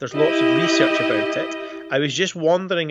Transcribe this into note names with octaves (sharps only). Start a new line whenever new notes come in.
E4 G4 D#5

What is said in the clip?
there's lots of research about it. I was just wondering